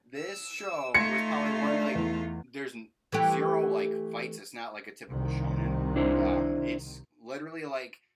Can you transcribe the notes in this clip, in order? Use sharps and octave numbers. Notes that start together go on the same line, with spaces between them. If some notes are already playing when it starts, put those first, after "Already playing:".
E6
A3 D#4 F4 C6 G#6 A#6 C#7
D4
E2
E3 A3 G4
C2 C3 D#3
D4 E4 C5